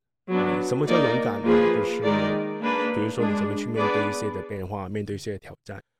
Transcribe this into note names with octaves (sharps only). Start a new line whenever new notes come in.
F#3 B3 D4
A#3 D#4 A#4 D5
F3 A#3 F4 G#4 B4
D#3 G#3 D#4 A#4 D5
A#3 D4 G#4 B4
G#3 D4 G#4
B3 D4 G#4 B4 D5